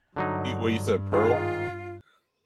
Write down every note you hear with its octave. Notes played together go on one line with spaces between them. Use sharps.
G2 D3 F#3 D#4
G#2 D#3 G#3 F4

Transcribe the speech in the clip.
You- Well, you said Pearl.